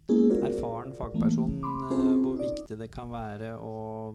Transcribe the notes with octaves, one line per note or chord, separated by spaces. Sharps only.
G#3 A#3 B3 C#4 E4 G#4
F4 F#4 G#4 A#4 C5 D5
E3 A3 A#3
B5 C6 D6
C4 C#4 F4 G#4 A4 C5
D#4 D5